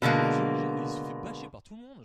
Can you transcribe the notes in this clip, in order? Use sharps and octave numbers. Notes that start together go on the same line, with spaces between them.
B2 D3 G#3 A#3